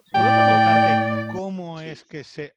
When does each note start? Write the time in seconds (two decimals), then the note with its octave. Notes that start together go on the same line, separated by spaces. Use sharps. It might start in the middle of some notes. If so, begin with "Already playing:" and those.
0.15 A2 D5 G5